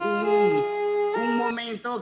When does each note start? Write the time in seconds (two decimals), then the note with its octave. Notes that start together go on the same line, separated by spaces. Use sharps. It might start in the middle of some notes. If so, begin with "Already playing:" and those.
Already playing: F4
0.25 G#4
0.55 G#4
1.14 A#4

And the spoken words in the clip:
un, un momento